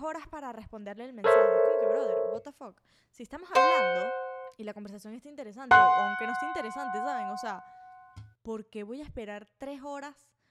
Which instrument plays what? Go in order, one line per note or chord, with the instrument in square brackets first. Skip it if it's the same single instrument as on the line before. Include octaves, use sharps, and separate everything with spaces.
[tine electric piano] A4 A#4 C5 C#5 E5
[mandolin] C5 F#5
[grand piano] F#5 C6 F#6